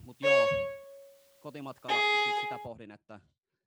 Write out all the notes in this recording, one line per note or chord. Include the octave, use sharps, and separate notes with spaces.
C#5
G#4